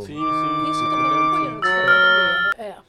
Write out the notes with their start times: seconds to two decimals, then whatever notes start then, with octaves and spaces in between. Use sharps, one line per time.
0.17 D#3 D6
1.62 F#3 E6 A6
1.88 F6